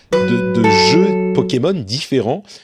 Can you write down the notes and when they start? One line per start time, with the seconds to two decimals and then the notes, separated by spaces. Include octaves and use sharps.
0.13 F#3 B4
0.64 A4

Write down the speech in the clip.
de, jeux Pokémon différents.